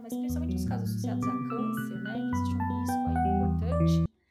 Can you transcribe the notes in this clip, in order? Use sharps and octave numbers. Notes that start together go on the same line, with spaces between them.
B3
E2
F#3
A2
A2
B3
C3 D6
C3
E6
A3
C3 F#6
C3
F#6
B3
F#2 B5
F#2
A5
B3
B3 G5
E2
F#5
G3
E2
E2
D5
E3